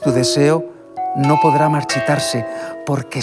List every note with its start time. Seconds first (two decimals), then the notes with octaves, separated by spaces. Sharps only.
0.02 F4 D#5
0.97 F#5
1.24 A4
1.89 G4 C5 C#5 E5 A#6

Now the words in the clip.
tu deseo, no podrá marchitarse, porque